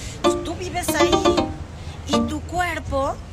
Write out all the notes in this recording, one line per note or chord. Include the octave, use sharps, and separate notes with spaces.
D4 F4
D#4
D4 F4
D#4 G4
D4 F4
C4 D#4
A#3 D4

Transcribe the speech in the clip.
Entonces tú vives ahí y tu cuerpo